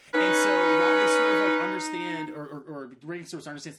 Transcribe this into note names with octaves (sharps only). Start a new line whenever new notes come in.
C#4 D#4 B4